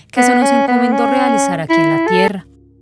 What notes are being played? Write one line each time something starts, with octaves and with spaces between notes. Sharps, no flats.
B3
C#4
B3
C#4
E4
A4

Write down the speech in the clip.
que se nos encomendó realizar aquí en la tierra.